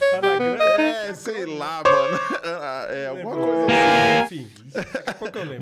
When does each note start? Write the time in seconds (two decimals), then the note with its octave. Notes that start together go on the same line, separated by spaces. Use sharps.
0.02 C#5
0.23 G4
0.39 B3
0.60 D#5
0.78 D#4
1.85 C5 C#5 D6
3.32 E3
3.69 A#3 G4 G#5